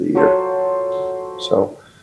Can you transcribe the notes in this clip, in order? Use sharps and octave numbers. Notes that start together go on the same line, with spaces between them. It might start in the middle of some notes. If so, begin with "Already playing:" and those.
F#3 F4 A4 C5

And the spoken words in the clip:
the year. So,